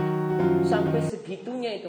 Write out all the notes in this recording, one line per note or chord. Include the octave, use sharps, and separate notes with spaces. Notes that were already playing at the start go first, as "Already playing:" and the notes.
Already playing: D#3 F#3 F#4
F#4
F#2 F3 F4
D#3 F3 D#4